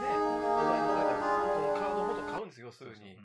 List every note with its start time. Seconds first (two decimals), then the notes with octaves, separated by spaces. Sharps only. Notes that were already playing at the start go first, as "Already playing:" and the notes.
Already playing: G#4
0.09 D#4
0.24 A#3
0.41 A#3 G#4
0.56 D#4 G4
0.72 D#4 G#4
0.88 G3 G#4
1.04 D4 G4
1.20 F4 G#4
1.36 G3
1.52 G3
1.67 D4
1.84 G#3
1.99 D4
2.16 F4